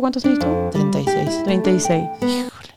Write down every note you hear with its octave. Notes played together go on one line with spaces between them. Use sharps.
D4
F2
G3
G4
E4
A3
D4
G5
B3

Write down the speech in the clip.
¿cuántos tenés tú? 36. 36. Híjole.